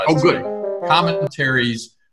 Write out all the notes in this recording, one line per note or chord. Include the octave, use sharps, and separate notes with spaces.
C4
G#3
G3
F3
G3